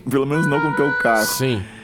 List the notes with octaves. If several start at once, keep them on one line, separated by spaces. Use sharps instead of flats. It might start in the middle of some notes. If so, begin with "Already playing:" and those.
B4
A#4
B4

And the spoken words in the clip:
Pelo menos não com o teu carro. Sim.